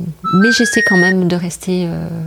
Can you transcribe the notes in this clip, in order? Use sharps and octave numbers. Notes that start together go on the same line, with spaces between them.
E6
G6
G#6
A#6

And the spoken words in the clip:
mais j'essaie quand même de rester euh,